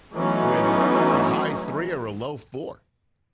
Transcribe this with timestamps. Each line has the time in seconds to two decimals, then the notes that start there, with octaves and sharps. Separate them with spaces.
0.15 E3 F#3 A3 B3 C#4 D#4